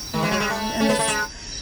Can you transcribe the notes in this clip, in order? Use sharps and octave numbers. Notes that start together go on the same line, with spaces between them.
D#3
E3
F#3
G#3
A3
C#4
B3
A3
G#3